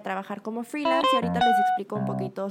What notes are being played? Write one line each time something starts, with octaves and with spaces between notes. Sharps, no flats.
E4
C5
F2
F#5
C2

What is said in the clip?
trabajar como freelance y ahorita les explico un poquito